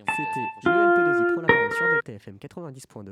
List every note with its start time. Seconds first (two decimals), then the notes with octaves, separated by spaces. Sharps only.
0.08 A5
0.66 F4
1.49 A#4
1.71 A#4